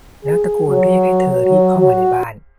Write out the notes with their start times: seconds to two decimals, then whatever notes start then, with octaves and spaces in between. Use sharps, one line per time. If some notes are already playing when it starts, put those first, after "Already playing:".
0.25 G#4
0.68 F#3
1.44 F#3
1.78 F#4